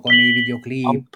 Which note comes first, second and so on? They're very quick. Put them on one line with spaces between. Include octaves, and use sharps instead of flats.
G7 B6 F#7